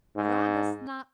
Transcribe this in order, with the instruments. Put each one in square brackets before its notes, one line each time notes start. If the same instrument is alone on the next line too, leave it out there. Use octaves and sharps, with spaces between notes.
[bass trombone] G#2